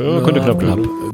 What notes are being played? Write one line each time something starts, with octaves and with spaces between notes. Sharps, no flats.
F3
F3
E4
E4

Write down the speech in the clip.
Ja, könnte klappen. knapp. Ne?